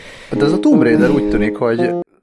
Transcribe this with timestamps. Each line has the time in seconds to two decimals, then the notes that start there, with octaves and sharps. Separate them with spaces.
0.35 G#2
0.72 D#3
0.89 D#3
1.07 G#2
1.78 F3